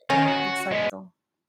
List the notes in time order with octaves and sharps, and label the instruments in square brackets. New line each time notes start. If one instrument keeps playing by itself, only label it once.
[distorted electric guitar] D#3 [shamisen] C#4 [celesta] A#6
[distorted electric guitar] F#4
[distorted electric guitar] G#3 B3 [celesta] D#5 B6